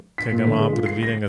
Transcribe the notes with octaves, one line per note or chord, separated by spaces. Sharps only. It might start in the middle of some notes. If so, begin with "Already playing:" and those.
B6
A#2
D3
G#3
F4
C7
A#6